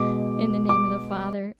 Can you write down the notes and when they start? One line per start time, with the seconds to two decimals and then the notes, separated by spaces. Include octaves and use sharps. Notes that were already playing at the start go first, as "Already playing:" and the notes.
Already playing: B2 G#3 D6
0.69 D6